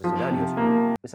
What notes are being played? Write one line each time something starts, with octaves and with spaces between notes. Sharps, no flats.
F3
C3
A#3